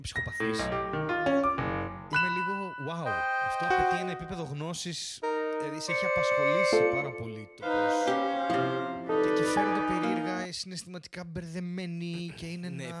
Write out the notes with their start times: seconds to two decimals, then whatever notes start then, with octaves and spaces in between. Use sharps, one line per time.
0.16 A#6
0.40 A2
0.59 B1
0.72 G4
0.93 D#3
1.09 F4
1.26 C#4
1.44 D6
1.58 F#1
2.13 B5 F#6 E7
3.06 C5 D#5 G5
3.70 F#4
5.23 D#4 A#4
5.88 C5 D5 C#7
6.72 F4 A4
7.63 D#4 B4 C5 F5
8.07 C#4 G4
8.50 C3 F3 E4
9.09 D#4 A4 B4 D5
9.57 G#5
10.03 A#3